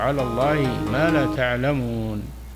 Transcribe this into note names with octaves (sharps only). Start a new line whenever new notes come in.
G#3
G#2
D#3
G#2
G#3